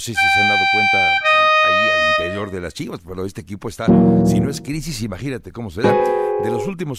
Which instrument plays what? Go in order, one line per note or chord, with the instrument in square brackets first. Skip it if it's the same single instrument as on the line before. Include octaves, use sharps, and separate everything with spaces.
[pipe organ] G5
D#5
[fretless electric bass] D#1 E3 F#3 A#3
[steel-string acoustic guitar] F#4 G#4 B4 C5 G5